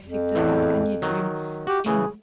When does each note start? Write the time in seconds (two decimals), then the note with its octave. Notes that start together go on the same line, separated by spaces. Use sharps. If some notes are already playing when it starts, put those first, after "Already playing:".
0.04 F2
0.35 E2 A2 E3
1.02 D#3 F#3
1.67 F#4 G4
1.86 C#3 E3 G#4